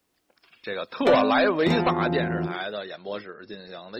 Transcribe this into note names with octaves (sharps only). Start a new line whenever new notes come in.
C4 D5 F#5
E2 D3 F3 F#3 F4